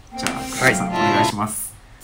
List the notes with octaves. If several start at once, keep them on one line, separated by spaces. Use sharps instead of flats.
A#3 C4 G5
C3 F#3 A3 F5 G5
A#2 C#3 A#3 C#4 E4 F4 D#5 A5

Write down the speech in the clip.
じゃあ久保田さん、お願いします。